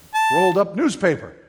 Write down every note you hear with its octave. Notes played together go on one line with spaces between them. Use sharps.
A5